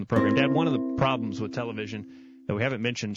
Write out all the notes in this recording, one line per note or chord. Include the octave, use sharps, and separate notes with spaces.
C4 E4 A#4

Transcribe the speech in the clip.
the program. Dad, one of the problems with television that we haven't mentioned